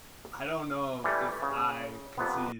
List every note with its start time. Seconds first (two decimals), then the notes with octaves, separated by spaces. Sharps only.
1.04 E3 G3 A3
1.42 C#3
2.17 F2 C3 B3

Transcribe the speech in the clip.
I don't know if I can see